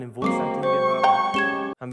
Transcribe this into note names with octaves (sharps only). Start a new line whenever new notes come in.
F#3 G#3 A#3 C4 C#6 D6 C7
C5 C#6
G5 A#5
G#3 C#4 G4 G#6 E7 G7